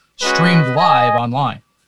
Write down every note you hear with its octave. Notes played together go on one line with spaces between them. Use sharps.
G#3 C#4 F#4 B4 D#5
D#5 G#5